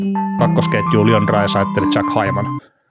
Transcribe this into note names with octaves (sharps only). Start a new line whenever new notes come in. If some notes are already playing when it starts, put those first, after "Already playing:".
Already playing: G3
A5
E3 A5
C6
E3 D6
C6
G3 C6
B5
D4 C6
C6
C3 C6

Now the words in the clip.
kakkosketju Leon Draisaitl, Jack Hyman